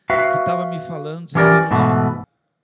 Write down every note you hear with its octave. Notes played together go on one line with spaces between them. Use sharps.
F#4 B4 E5 F5
E3 C#4 G4 A#4 D5
G#2 B2 E3 A3